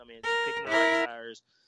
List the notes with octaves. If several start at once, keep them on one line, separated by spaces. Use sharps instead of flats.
A#4
E4 A#4